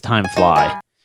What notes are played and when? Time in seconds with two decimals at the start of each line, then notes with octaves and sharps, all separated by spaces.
0.24 G#5
0.36 D#4 C5
0.56 G3 A#4 D#5 G#5